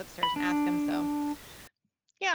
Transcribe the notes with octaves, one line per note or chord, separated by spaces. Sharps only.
B5
D4